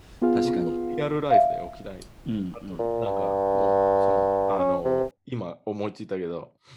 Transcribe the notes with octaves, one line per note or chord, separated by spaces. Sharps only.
B3 F4 G#4 F5
E5 F5
A#2
G2
C#4
C3